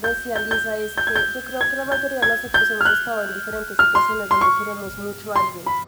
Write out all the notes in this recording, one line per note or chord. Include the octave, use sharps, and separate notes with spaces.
G6
G6
G6
G6
G#6
G6
G#6
G6
G#6
G6
F6
F#6
F6
C6
C6
C#6
C6
B5